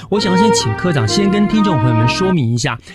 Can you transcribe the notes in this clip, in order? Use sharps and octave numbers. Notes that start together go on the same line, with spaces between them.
A2 F3 C4 A#4
G4
G1 G2 D#3 A#3 F4
D#4
C2 C3 F3 A3